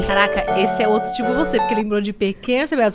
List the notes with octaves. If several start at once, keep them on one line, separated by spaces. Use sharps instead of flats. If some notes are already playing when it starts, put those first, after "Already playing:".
Already playing: A2 G3 D4
D5
D2 D3 F#3 A3 D4 F#5
F#5
D3 F#3 B3 F#4 A4
A5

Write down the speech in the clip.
Caraca, esse é outro tipo você, porque lembrou de Pequenos Rebeldes.